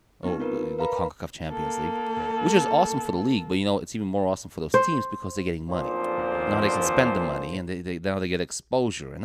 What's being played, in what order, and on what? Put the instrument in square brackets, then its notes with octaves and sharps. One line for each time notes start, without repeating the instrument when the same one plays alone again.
[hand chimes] B3 C4 D#4
F4 A#4 B4
A#4 B4 F5 A#5 B5
[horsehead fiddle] A#3 A4
[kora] C5
[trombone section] B1 F2 A#2 F3 D4 C5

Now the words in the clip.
oh, the the CONCACAF Champions League, Right. which is awesome for the league, but you know, it's even more awesome for those teams because they're getting money. Right. They Now they can spend the money and they, they now they get exposure and